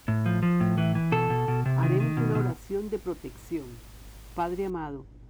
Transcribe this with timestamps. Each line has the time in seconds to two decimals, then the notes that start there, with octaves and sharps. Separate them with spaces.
0.08 A2
0.26 F3
0.43 F3
0.60 A2
0.78 E3
0.95 E3
1.12 B2 A4
1.30 B2
1.48 B2
1.66 C3
1.83 D#3
2.00 D#3
2.17 B2
2.35 B2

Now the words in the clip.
Haremos una oración de protección. Padre amado,